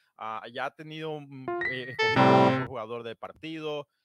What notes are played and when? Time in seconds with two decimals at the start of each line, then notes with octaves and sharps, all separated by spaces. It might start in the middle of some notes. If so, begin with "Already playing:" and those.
1.48 F4
1.61 A#6 B6
1.99 A4
2.16 A2 C3 G3 C4